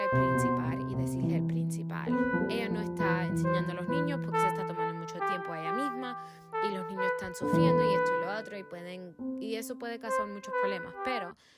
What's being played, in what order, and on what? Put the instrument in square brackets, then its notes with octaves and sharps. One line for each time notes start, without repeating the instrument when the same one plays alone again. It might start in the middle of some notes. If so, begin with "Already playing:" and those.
Already playing: [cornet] C5
[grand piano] C3
B2
C3
C3
E3
B3
[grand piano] C4 [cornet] B4
[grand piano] F3
G3
F3
[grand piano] E3 [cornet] B4
[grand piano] E3
[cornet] C5
[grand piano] F3
[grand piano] E3 [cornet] B4
[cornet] A4
A4
G4
G4
A4
B4
[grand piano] D3 [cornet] B4
[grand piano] E3
D3
C4
[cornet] C5
B4
G4